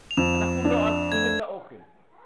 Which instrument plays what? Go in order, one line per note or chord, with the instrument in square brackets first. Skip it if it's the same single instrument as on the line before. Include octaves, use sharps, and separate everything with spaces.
[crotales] F7
[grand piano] F2 [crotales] E7
[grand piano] D4
[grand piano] A3 [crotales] G#6